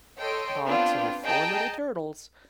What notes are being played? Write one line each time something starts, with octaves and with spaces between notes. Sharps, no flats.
A4 C#5 D#5 G5 C6 D7
B3 C4 D4 F4 G5
G#4 D#5 G5 A5 A#5 G6